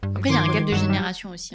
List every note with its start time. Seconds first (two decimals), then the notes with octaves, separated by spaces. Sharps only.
0.03 G2
0.29 D#3 C6 D6 G#6
0.72 G2 F#3 E7
0.89 G3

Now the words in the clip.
Après, il y a un gap de génération aussi.